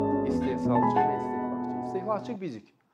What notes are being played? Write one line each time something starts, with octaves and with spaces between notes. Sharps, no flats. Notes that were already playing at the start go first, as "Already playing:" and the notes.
Already playing: G#1 G#3 C#4 A5
C#4
E2
E2
B2
A5
G#3 G#5 B5
F#5 A5